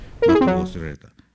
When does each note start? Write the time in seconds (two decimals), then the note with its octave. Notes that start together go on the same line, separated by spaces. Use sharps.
0.22 A#4
0.28 E4
0.35 G#4
0.41 C4
0.47 F#3